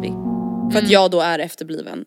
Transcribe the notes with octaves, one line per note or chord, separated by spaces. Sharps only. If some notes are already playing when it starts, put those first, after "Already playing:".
Already playing: A#1 F#3
A#2
A#1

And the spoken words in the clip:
vi. För Mm. att jag då är efterbliven.